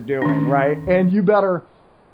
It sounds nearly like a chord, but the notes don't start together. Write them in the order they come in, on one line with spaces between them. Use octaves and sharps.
D4 D#3 C#4